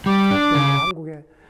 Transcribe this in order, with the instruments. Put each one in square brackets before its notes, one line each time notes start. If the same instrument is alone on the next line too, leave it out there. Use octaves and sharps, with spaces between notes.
[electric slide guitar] G3 [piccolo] D6
[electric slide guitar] D4
C#3